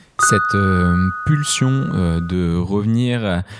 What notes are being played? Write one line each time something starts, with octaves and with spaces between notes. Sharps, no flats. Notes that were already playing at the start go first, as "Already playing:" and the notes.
D#6 F#6